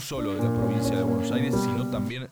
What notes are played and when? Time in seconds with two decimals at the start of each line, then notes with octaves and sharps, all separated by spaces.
0.17 D4
0.39 A#2
0.62 C#4
0.84 C#4
1.07 A#3
1.30 B2
1.53 G3
1.75 G3